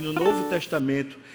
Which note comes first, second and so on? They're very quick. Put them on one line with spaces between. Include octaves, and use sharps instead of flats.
F4 F#4 A4 D4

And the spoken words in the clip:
no Novo Testamento